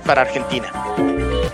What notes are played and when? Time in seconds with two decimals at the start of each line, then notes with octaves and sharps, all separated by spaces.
0.11 C#5 A5
0.73 F#5 A5 B5
0.85 G#4 C5 F#5
0.98 C#4 F4 A4 D5
1.17 B1
1.29 B4 C#6 F#7